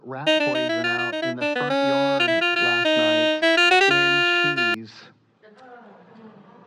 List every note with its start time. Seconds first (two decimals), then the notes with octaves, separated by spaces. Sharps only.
0.27 D#4
0.40 D4
0.55 D#4
0.69 E4
0.84 F4
0.98 F4
1.12 D#4
1.22 E4
1.41 D4
1.55 B3
1.70 C#4
2.20 F4
2.27 E4
2.41 F4
2.56 F4
2.85 D#4
3.42 E4
3.57 F4
3.71 F#4
3.81 G4
3.91 F4
4.57 F4